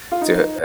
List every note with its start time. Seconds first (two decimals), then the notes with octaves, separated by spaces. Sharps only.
0.12 F4
0.21 D#4